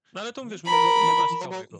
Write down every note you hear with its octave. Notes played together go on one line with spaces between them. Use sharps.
A#4 B5